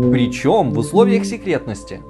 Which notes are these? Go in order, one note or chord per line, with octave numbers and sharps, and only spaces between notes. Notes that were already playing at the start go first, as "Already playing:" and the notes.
Already playing: B2
D3
G3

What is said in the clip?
Причем в условиях секретности.